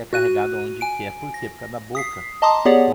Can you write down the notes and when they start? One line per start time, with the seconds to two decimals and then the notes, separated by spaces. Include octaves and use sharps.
0.13 F#4 F#6 D#7
0.81 G#5 D7
1.34 A#6
1.95 D#6 B6 C7
2.42 D#5 A5 A#5 C6 D6 D#6
2.65 B3 G4 G#4 C#5 D5 F#5